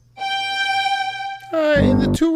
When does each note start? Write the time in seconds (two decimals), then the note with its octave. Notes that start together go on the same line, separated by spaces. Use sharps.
0.20 G5
1.75 G1